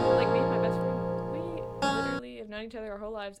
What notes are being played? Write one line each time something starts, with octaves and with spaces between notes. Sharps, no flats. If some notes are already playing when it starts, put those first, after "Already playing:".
Already playing: A#1 G#2 F3 C#4
C#4